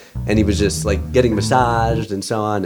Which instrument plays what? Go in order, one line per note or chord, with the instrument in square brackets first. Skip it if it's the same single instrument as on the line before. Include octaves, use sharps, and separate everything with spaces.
[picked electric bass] B1
E2
D#2
D#2
A2
A#1
C2
D#3